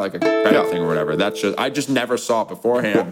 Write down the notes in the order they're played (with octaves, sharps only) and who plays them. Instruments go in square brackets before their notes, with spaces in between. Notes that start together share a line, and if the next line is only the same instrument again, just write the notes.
[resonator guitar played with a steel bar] E4 A4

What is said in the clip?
like a credit Yeah. thing or whatever. That's just I just never saw it beforehand.